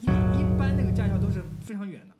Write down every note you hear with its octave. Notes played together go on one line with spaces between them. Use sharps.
D#1 G#1 D#2 F#3